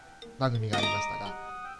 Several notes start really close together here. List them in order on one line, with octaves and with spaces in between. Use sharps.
D#5 D6 A#5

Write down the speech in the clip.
番組がありましたが、は